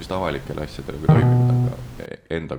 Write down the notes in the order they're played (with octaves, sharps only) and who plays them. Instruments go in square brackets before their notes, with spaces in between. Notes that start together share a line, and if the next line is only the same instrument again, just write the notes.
[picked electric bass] D#3
A#2
B2